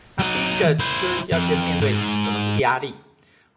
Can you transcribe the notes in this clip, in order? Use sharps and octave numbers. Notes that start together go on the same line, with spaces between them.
F#3 D#4
E4 C5
F2
G#2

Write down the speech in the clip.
那第一个就是要先面对什么是压力